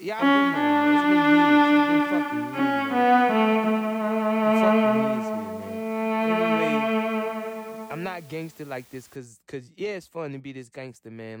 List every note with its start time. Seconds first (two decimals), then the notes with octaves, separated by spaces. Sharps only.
0.21 C#4
0.60 D4
2.54 C#4
2.93 B3
3.31 A3
3.71 A3
5.65 A3